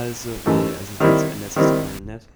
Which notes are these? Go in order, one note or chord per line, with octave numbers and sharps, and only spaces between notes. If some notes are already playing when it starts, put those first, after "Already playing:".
F#2 E3 A3 D#4 G4
D#3 G3 C4 E4
D#3 G3 C4 E4